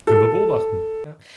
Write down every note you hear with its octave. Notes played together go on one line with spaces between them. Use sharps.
A4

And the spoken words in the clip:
Können wir beobachten. Wir